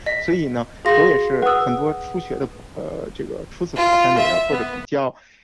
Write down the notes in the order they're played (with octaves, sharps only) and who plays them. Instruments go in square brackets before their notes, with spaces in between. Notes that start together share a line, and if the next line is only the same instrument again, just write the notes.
[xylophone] D#5 B6
[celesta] F#4 F5 C6 [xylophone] G#4 A#6
[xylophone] B4 E6 [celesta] F#5 D#6
[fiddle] F4
E5
B3